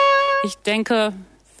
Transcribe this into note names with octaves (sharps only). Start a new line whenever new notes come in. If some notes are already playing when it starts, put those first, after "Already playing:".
Already playing: C#5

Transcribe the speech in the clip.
Ich denke,